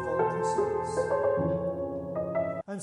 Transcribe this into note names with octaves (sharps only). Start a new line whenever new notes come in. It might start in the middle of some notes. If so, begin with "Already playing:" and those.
Already playing: E2 B2 C5
A4
G#4
C5
C#5
C#5
F2 C#3 E3
D#5
E5